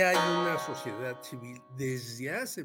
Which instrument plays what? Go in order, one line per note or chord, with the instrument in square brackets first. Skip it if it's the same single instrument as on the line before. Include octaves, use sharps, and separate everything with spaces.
[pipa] B2 C#4 D#4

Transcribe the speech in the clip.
hay una sociedad civil desde hace